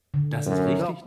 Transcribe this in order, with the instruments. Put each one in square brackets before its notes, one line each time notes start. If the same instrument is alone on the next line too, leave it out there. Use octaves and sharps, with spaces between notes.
[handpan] D3
[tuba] F#2